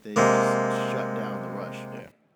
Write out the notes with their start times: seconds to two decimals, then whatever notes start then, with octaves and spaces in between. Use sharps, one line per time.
0.16 C3 G#3 A#3